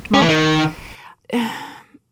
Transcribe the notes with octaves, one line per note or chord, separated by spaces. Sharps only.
C#4
E3
D#3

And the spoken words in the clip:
die Macht. Äh,